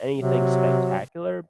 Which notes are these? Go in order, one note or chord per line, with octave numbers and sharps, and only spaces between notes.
C3 F#3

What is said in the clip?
anything spectacular,